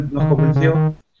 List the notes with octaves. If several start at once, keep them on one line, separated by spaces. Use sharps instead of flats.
D#3
D#3
C#3
D#3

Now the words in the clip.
convenció,